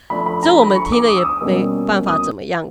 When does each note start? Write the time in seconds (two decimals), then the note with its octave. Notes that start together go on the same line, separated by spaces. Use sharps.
0.10 F3 A3 D4 B5
0.26 B5
0.43 A#5
0.59 B5
0.76 C#6
0.92 D6
1.08 D#6
1.17 E6
1.25 D#6
1.41 B2 G3 A#3 C#4
2.07 D#6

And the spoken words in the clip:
就我们听了也没办法怎么样。